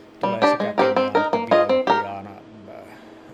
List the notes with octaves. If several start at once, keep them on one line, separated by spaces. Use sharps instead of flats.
G3
D4 G4 D5
G#3
C4 G4 A#4
C4
D#4 A#4
A#3
F4 G#4 D#5
C4
G4 A#4